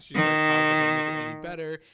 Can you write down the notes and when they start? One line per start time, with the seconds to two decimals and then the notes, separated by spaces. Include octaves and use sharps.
0.14 D#3